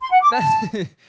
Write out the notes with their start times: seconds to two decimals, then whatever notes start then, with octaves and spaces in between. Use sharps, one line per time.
0.01 C6
0.11 F#5
0.22 D6
0.32 A5